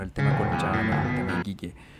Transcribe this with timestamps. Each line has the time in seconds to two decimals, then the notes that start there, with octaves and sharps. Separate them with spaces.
0.18 C#3
0.30 D#1
0.51 E2
0.73 A2
0.91 G1
1.04 B2
1.28 F2